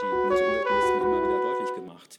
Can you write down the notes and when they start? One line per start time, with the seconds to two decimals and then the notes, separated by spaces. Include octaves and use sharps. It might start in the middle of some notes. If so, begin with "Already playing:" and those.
Already playing: B4
0.12 F#4
0.29 F#4 C#5
0.47 G4
0.65 B4
0.71 G4
0.82 F#4
1.00 F#4 B4
1.11 E4
1.22 F#4